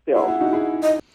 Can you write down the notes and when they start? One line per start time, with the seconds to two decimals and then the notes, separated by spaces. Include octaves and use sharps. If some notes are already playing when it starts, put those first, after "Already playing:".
0.15 E4 G#4 F#5
0.28 E4 G#4
0.40 D#4 F#4
0.53 E4 G#4
0.82 D#5